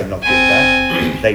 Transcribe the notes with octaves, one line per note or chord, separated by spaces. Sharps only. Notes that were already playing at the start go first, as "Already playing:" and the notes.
C4 G#5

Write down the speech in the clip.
and not give back. they